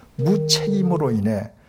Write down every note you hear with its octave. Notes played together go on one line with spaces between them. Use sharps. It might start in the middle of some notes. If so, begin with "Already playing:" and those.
D#3
D3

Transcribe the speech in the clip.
무책임으로 인해